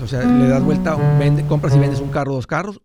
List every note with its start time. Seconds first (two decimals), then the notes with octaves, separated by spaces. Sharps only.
0.23 B3
0.59 F#3
0.97 D3
1.70 C#3